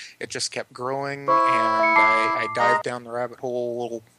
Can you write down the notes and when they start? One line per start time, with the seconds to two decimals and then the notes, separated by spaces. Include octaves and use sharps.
1.28 E4 C5 C#6
1.80 E5 C#7
1.96 A5 D6 C7
2.59 G#3 D#5 A#5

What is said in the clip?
it just kept growing. And I, I dived down the rabbit hole a little